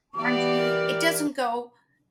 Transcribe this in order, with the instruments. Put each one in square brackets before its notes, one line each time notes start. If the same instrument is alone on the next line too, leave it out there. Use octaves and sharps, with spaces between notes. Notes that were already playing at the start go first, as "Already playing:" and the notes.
[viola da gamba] E3 G4 D5 [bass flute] B3
[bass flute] A#4